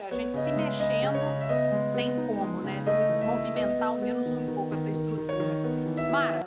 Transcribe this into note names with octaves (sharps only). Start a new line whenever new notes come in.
B3 C#5
C#3 D#5
E5
G#3
C#3 D#5
C#3
C#5
C#3
E5
B3 D#5
G#3
B3
D#4
G#3
C#3
A3 D#5
E3
E5
E4
B3 D#5
B3
B3
D#3
D#3
D#3
D#3
D#3
C#5
D#3
B3
E3
E5
E4